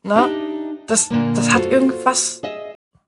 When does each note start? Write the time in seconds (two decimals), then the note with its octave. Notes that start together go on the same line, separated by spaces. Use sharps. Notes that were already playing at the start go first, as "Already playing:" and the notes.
0.16 D4 D#4 G4 C5 D#5 E5
0.89 A5
1.10 A#2 D3 A#3
1.54 F4 F#4 G#4 A4 C5
2.43 G#4 D#5 E5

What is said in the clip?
ne, das, das hat irgendwas,